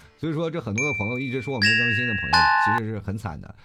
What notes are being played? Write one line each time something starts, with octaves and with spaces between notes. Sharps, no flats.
D7
G#6 A#6 E7 F7
G#5 A5 C6 F#6 A6